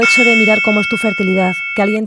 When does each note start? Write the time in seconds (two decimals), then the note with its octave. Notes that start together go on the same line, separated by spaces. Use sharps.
0.01 F6 C#7 E7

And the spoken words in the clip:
hecho de mirar cómo es tu fertilidad, que alguien